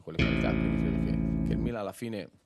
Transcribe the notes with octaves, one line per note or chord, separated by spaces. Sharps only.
A1 D#2 C3